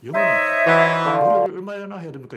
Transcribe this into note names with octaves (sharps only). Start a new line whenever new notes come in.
D#4 C5 C#5 D#5 E5
E3 F#4
D3 F3 F4